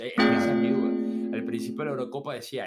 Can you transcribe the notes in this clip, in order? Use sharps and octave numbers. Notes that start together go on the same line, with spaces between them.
A3 A#3 C4 F4 G#4 G5